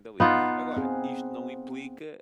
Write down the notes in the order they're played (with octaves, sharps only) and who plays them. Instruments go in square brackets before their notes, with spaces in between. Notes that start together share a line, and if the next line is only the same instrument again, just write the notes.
[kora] B3 D#4 F4 [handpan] F5 F#5
[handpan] C4 G#4